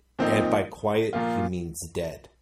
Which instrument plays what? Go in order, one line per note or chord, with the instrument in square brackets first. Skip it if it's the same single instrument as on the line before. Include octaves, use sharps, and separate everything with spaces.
[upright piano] A#2 F3 C4 D#4
A#2 F3 A#3 F4